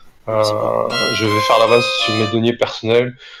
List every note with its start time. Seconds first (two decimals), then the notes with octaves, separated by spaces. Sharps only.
0.91 E5 C6 F6
1.27 C5 C6
1.69 D#6
2.00 F4 D5